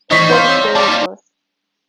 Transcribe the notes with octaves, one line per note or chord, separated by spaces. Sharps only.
A2 E3 G3 D#4 C5 D#5 C#6 B6
C#5 F5 C6 G6
C4
A#5
F3 G3 D5 A5
A#3 D#4